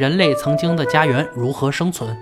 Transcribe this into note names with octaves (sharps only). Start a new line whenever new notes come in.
D5
E5
B4
B4
B4